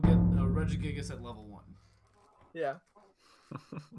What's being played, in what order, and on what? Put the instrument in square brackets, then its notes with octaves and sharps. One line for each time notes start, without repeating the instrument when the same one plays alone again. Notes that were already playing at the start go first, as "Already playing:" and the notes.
[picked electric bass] F#1 B1 G#2 F3